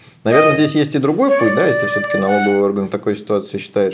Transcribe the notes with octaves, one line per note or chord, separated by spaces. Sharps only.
D#5
C#5
D5
F#5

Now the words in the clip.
Наверное, здесь есть и другой путь, да, если все-таки налоговый орган в такой ситуации считает,